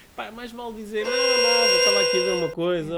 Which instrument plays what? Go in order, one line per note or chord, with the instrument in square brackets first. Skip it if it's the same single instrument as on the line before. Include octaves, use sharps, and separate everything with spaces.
[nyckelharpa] B4 [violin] C5 F7